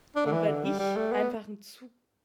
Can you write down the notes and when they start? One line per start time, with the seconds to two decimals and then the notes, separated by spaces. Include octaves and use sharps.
0.16 D4
0.26 D3
0.32 E3
0.47 D3
0.64 G3
0.79 G3
0.96 A3
1.12 B3